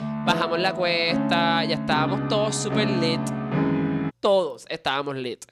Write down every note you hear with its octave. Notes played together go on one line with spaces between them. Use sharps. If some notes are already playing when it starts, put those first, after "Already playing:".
Already playing: D2 D3 A3 D4
G#2 E3 B3 E4
D2 D3 A3 C#4
C#2 B2 G#3 D4
C#2 B2 F#3 A3 D4
G#1 F#2 E3 G#3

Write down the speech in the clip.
Bajamos la cuesta, ya estábamos todos super lit. Todos estábamos lit.